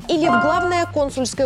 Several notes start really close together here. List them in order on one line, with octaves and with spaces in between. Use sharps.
F5 C6 F6